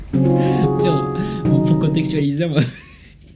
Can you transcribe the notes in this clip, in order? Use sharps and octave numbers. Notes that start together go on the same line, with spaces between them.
C#3 F#3 C4 C#4
F4
D#4
F#4
G#4
G#4
C3 D#3 F#3 D#4